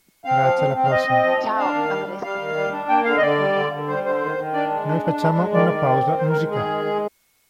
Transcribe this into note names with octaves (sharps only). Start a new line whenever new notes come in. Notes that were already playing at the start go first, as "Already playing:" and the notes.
C4 F5
F3
C4
C4
F5
C4 D#5
C4
F3
C4
D4 F5
D#3
G3
G3
G3 F5
D#3
G3
D4
A#3 G5
D3 F5
D#5
D3 D5
G3
D3
D3
G3 C5
D3 C5
D#3
D#3
D4 D5
G#3
D4
D4
G#3
G#3
D#3 D5
D#3
C4
D#3
D#3 C5
A#4
G#3
D#3 G#4
G#3
G#3